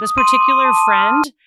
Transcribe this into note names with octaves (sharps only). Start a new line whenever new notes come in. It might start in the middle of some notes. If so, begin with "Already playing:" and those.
Already playing: D#6
C6 D#7
D6
A5
F6